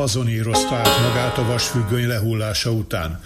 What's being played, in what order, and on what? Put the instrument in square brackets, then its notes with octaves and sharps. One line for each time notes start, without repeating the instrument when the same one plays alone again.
[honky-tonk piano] C4 G#4
[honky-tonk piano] F2 [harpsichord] C#4 G#4 C5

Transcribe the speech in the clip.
fazonírozta át magát a vasfüggöny lehullása után.